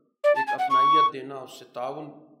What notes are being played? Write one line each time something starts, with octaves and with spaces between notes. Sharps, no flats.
D5
A5
G#5
F#5
C#6